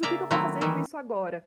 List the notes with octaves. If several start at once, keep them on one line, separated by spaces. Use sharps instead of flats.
C#3 A#3 D5 E5 A#5
D#3 F#3 A3 A#3 C4 E4
D#3 E3 G3 E4